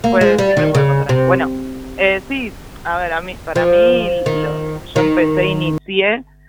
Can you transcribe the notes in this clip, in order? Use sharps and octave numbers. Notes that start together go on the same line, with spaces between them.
A#3
G#3
G3
D#3
C#3
C3
F3
D#3
D#3